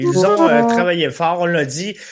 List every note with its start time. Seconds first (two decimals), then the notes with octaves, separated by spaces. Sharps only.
0.02 F4
0.14 F#3
0.26 G#4
0.38 E4
0.50 A#3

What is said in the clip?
Ils ont euh, travaillé fort, on l'a dit.